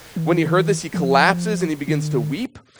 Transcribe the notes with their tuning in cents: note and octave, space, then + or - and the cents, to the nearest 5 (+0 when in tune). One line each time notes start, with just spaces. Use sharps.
E3 -40
F3 +0
D3 +45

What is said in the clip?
When he heard this, he collapses and he begins to weep.